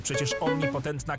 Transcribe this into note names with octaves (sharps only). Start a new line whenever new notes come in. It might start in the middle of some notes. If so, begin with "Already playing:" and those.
A4 C#5
C#5
C#4 B4
C#5